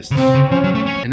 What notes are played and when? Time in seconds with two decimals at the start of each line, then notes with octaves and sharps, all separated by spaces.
0.11 C#3
0.17 C3 C4
0.35 C#3
0.51 F3 C#4
0.64 F#3
0.75 A3
0.86 C#4